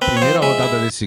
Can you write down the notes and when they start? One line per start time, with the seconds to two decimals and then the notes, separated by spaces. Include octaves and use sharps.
0.02 C4 B4
0.17 C#5
0.22 F3 C5
0.42 G#3 E5
0.63 E4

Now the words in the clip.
primeira rodada desse